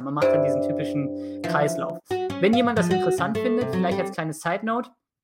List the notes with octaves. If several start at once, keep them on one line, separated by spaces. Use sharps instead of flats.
G2 G3 E4 C5
E3 F3
F#4
C#4
F5
F3
F#4
C#3
A3
C3
F#3
G3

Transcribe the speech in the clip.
Man macht dann diesen typischen Kreislauf. Wenn jemand das interessant findet, vielleicht als kleine Side Note,